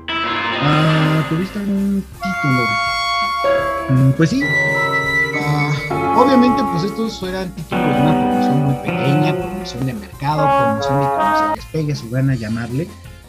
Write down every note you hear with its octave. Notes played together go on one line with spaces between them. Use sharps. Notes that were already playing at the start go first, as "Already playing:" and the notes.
E4
A#2 F4
C4 D#5
C3 D4
F5 C#6
E4 C#5
D#1 C#3 A#4 B6
B5 E6 C#7
D3 C#7
F#1 C#2 C#4 F4 A4 G#5
G3 B3 C#4 D#4
F3 F#3
C#4
C#3
D#4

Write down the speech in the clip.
Uh, ¿Tuviste algún título? Mm, pues sí. Uh, obviamente pues estos eran títulos de una promoción muy pequeña, promoción de mercado, promoción de como se les pegue su gana llamarle